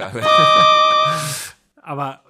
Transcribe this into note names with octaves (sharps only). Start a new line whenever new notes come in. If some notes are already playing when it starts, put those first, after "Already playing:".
D#5 D6